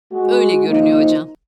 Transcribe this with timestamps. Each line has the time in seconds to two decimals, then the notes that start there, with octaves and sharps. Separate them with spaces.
0.12 G#3 F#4
0.67 C3 F3 A#3 C4 D#4